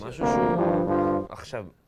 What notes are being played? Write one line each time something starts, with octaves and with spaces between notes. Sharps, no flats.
D2 C3 G3 A#3
G2 F3
G2 D3 F3